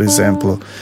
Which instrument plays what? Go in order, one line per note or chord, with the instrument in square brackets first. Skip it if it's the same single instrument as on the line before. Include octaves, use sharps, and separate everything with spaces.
[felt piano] D4